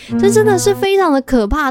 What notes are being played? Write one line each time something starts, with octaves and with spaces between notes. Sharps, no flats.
A#2 A#3
B3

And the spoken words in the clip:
这真的是非常的可怕。